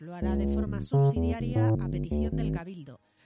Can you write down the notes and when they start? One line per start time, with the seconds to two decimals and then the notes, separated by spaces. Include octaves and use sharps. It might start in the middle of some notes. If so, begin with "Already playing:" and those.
0.22 C#2
0.66 D1
0.93 C#3
1.16 E2
1.39 F1
1.55 A2
1.75 F#1
1.92 G1
2.11 D2
2.32 G#1